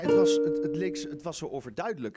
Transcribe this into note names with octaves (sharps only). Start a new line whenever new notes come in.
D4 A#4